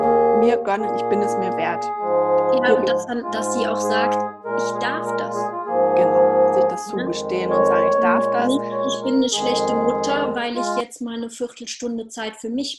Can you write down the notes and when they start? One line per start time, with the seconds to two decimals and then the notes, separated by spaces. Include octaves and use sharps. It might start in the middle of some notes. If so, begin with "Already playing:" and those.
Already playing: D#2 D#3 A#3 G#4
0.78 A#2 A#3 G#4
2.00 G#2 F3 G#3
3.22 G#2 G#3 F4
3.83 G#4
4.44 A#2 G#3 A#4
4.75 G#4
5.05 A#4
5.21 F4
5.35 G#4
5.52 F4
5.66 G#2 F3 A#3 G#4
6.88 F2 D#3 G#3
7.50 C#5
8.11 A#2 G#3
8.71 C#5
9.03 A#4
9.32 F2 D#3 G#3 G#4
10.55 G#3 F4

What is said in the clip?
mir gönnen, ich bin es mir wert. Ja, und dass, dann, dass sie auch sagt, ich darf das. Genau, sich das zugestehen und sagen, ich darf das. Nicht, ich bin eine schlechte Mutter, weil ich jetzt mal eine Viertelstunde Zeit für mich